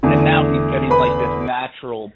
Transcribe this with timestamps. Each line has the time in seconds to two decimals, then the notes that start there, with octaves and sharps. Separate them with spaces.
0.03 E2 D3 A3
0.90 B4 B5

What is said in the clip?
and now he's getting like this natural